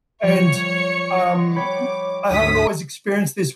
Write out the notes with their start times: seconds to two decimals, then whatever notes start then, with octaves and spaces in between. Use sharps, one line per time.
0.23 F3 G3 C#5 C#7
1.17 D#5 F#5
1.56 C#5 G5 B5 D6
2.30 D2 G#2 F#4 D#6 B6